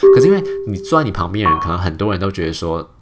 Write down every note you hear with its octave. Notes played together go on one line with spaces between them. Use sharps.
G4
C#6